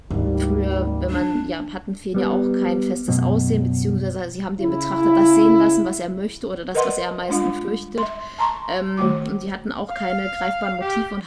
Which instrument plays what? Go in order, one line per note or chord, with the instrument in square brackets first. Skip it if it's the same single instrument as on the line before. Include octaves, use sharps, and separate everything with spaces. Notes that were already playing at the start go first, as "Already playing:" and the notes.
[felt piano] G#1 [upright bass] D2 D#3 [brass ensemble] G3
[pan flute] D4
[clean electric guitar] G3 B3
F#2 B2
[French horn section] C#3 E4
[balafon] A#4 B4 D#5 E5 F#5 C6
G3 G#3 D4 F4
E5 C6
A5 A#5 C6 C#6
D#3 A3 F#4 D6
[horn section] F5
G4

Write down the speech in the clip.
Früher, wenn man, ja, hatten Feen ja auch kein festes Aussehen, beziehungsweise sie haben den Betrachter das sehen lassen, was er möchte oder das, was er am meisten fürchtet. Ähm, und die hatten auch keine greifbaren Motive und